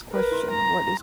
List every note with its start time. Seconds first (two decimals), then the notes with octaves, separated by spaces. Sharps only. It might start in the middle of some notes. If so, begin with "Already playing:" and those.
0.12 A#4 B4
0.51 A#5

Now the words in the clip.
question what is